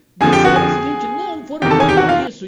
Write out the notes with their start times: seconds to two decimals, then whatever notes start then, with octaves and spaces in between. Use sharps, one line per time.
0.21 F2 D3 F3 G#4 G#5
0.33 G4 G5
0.44 F#4 F#5
0.56 G#4 G#5
1.62 E2 C3 D#3 G4 G5
1.71 A4 A5
1.80 G#4 G#5
1.89 G4 G5
1.97 F#4 F#5
2.08 F4 F5